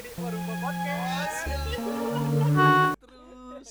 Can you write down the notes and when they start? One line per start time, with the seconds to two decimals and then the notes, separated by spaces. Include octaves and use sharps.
0.18 F3 G#5
1.46 D2
1.78 A#3 C#4 A#4 D5
2.08 D3
2.57 D#3 F#4